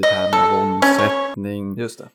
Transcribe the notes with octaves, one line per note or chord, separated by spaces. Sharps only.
D#5
A4
C#4
C#5